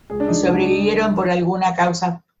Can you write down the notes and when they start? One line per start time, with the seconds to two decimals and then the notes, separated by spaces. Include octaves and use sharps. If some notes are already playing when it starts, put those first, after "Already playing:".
0.10 C#2 G#4
0.20 D4
0.28 C#3 F3 D#4
0.47 C#2 D4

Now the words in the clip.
y sobrevivieron por alguna causa.